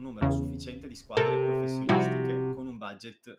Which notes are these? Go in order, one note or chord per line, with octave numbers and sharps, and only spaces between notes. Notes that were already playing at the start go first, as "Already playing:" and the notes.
E2 C#3
C3 A4 A#4
C3 F3 G3 E4 F#4